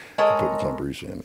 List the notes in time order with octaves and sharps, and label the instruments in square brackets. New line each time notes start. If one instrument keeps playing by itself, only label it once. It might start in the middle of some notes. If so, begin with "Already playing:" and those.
[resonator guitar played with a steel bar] G#3 A4 A#4 C#5 D#5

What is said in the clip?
for putting Clint Bruce in.